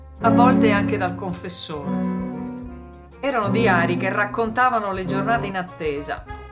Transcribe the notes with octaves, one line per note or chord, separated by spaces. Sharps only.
A2 F#3 A3 C#4
D3 F#3 B3
B2 G3 C4
D3 G3 C4